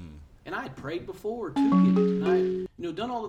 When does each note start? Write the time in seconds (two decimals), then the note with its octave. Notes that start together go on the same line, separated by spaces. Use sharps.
1.56 C#4
1.72 F#3
1.96 G#4
2.26 F#4